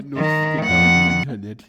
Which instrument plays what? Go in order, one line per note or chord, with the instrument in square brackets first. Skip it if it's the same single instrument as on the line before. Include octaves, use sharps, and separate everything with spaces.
[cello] D#3
F2 F#5